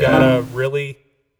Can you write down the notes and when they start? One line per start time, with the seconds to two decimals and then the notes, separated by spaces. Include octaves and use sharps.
0.08 C4
0.13 D#3
0.18 C3